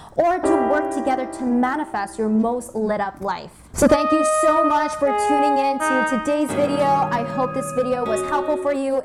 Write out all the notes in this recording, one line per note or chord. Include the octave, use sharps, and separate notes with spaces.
C#4 D#4 E4 G4 C#5
D#5
G#4
D#4
G2 B2 D#3 C#5 D#6
C#4 F#4 D#5